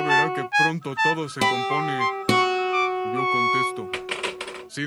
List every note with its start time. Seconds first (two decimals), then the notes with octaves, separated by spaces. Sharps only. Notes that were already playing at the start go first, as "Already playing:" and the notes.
Already playing: F#4
0.09 A5
0.53 G#5
0.97 A5
1.41 G4 B5
1.70 C6
2.00 C6
2.29 F#4 C#6
2.73 D6
3.17 C#6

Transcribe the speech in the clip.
verá que pronto todo se compone. Yo contesto. ¿Sí,